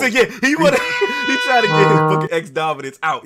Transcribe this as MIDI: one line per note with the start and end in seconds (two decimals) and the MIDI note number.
0.76 2.18 71
1.64 2.23 51